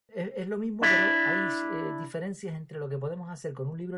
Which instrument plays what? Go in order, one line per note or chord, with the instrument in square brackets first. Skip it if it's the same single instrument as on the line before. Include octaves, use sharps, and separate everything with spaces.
[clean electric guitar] D4 E4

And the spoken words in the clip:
Es, lo mismo, pero hay eh, diferencias entre lo que podemos hacer con un libro